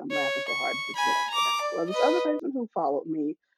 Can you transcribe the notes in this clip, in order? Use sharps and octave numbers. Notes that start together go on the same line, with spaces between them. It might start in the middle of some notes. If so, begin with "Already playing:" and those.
C#5
C#6
G#5 B5
A#5 D6
D5
B4 D#5